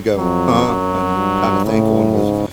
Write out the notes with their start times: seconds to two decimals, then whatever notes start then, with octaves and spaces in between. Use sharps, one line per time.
0.17 F2 F#3
0.66 F#2
1.16 G2
1.65 A2 C#3
2.15 G#2